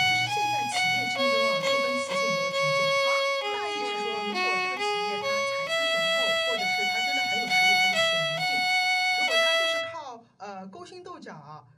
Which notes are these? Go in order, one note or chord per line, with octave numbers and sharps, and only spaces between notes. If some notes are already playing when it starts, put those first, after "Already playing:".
Already playing: F#5
G#5
F#5
C#5
C#5
C#5
C#5
G#4
F#4
G#4
C#5
E5
F#5
F#5
E5
F#5
E5